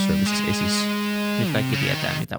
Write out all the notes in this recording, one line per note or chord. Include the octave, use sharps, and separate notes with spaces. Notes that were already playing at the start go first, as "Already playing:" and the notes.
Already playing: G3
G#3
C3
C#3
D#3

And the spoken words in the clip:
services ei siis Nyt kaikki tietää, mitä